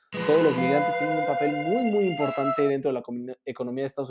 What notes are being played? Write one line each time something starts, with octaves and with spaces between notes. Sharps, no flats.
F3 G#3 B4
F5
E5